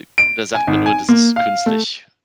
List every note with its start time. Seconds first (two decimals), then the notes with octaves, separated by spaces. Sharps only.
0.18 D7
0.55 G#5
0.67 G#1
0.86 G#5
1.09 A#3
1.36 F5
1.66 A3